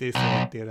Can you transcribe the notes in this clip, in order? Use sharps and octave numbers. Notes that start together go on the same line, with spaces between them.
B1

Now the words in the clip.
észrevettél